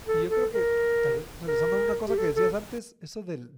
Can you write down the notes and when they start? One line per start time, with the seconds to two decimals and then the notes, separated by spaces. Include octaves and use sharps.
0.07 A4
0.30 A4
0.53 A#4
1.48 A#4
2.08 G4
2.18 A4
2.36 A4